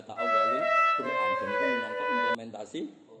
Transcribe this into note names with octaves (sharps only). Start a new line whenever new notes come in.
C#5 E5
D#5
E5
D5
C5 D5
C#5
B4
D#5
D5
B4